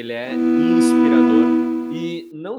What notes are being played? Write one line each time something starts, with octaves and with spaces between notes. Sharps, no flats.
B3 E4